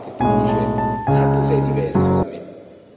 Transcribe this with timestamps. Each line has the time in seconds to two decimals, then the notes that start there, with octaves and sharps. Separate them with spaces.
0.20 B1 A2 G#3 G#5
0.49 A5
0.78 A5
1.07 C#2 C#3 G#3 G#5
1.95 F#1 F#2 C#3 F#3